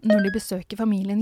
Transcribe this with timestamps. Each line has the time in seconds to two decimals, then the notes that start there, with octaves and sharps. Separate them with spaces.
0.10 D#5
0.19 G6
0.27 G#6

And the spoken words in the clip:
når de besøker familien